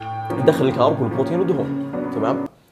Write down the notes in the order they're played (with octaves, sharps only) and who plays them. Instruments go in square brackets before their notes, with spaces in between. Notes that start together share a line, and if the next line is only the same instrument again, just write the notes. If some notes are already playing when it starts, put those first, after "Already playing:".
Already playing: [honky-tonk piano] A2 G5
F3 A#3 C#4
A2
F3 A#3 C#4
C#3
F#3 B3 D4